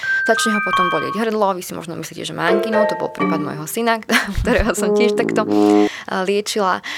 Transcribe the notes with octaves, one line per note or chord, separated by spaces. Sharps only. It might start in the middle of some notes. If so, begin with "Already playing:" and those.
G6
D#6
D7
C#6
F4 A4 A#4 C5 E5
C5 D#5 A5
F#3 D4 G4
G#3
A1
G#2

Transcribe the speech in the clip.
začne ho potom bolieť hrdlo, vy si možno myslíte, že má anginu, to bol prípad môjho syna, ktorého som tiež takto liečila